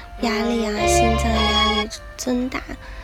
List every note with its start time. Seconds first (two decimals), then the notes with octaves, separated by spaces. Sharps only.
0.19 G#3
0.77 C#2 F4 D5
1.32 G#4 C#6 G#6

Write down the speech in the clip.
压力啊，心脏压力增大。